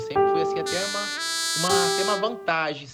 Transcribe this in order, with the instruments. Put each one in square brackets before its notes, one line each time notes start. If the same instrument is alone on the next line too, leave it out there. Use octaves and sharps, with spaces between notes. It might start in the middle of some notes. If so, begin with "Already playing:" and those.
Already playing: [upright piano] A4
G4
[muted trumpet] D4
E4
[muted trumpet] E4 [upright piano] G4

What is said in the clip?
sempre foi assim, até uma uma, tem uma vantagem.